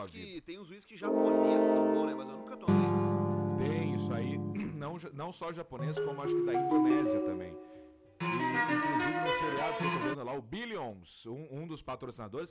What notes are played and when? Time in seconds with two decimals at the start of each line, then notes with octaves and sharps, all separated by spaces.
1.04 A3 C4 D#4 G4 A#4
2.67 G#2 D3 F3 G3 F4
5.79 D#3
5.97 G#4
6.25 F4
6.54 F#5
6.71 D#4
6.90 F#4
7.05 C#5
8.20 E3
8.39 D#4
8.54 A#3
8.68 D4
8.82 D#4
8.99 F4
9.25 B4
9.39 A2
9.57 A3
9.79 E3
10.01 D4